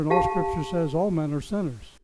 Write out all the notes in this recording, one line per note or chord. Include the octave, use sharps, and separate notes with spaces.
G4 F5 A5